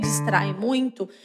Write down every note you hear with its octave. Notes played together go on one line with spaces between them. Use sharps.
D3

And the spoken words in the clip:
distrai muito,